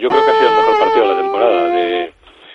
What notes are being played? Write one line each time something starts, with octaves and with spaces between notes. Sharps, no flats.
A4
G4
F4